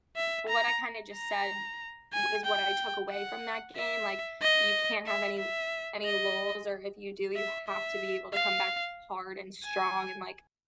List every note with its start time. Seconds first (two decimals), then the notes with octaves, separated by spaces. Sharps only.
0.16 E5
0.48 A#5
1.14 A#5
2.13 G#5
2.45 G5
3.10 F#5
3.76 E5
4.42 D#5
5.06 E5
5.39 E5
6.05 D#5
7.35 E5
7.68 E5
8.33 F5
9.64 G#5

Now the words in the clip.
what I kind of just said is what I took away from that game. Like you can't have any any lulls, or if you do, you have to be able to come back hard and strong and like